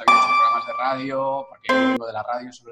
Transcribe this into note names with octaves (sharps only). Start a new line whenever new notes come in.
D6
C4